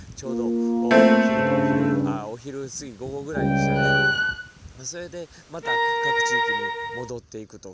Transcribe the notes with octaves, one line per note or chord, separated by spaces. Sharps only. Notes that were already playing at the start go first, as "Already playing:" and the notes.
A#3 F4
A3 C4
G2 C#3
C#2 G3 G5
F#6
A#4 A#5